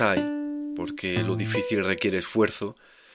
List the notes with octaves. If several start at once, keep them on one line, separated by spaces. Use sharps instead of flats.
D4
A2
B4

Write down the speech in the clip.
hay, porque lo difícil requiere esfuerzo,